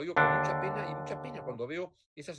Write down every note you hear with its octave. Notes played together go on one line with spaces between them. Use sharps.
D#2 D3 D4